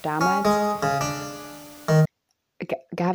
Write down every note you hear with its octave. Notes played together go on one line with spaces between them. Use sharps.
C#4
G#3
C#3
D4
D#3